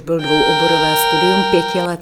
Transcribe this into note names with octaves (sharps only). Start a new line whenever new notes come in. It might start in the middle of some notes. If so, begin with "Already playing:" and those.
A#4 G5